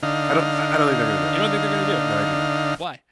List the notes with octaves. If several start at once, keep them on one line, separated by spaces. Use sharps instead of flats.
D3 D#4 F5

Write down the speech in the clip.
I don't. I I don't think they're going to do it. You don't think they're going to do it? no, I do not. Why?